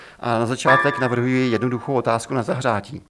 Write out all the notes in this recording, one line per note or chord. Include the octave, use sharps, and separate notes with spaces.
B5 D6 G#6 A6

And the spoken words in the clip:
a na začátek navrhuji jednoduchou otázku na zahřátí.